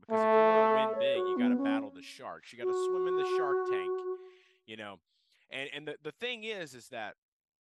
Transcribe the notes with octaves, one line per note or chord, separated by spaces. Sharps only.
A3
A4
A4
A4
C#5
F#4
B3
C#4
F#4